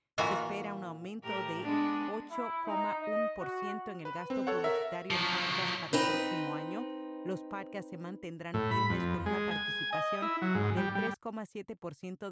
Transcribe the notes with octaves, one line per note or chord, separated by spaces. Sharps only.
A#2 E3 F4 F#4
A2 G4 A#4
G#3 B3 D4
E4
D#4
D#5
F#4
B4
C4
A4 C#5 F#5
A#4 E5
F3 F#3
C4 D#4 B4
A2
B5
F2
G#3
G#5
D#5
E4
F#3
G#2
G3
G3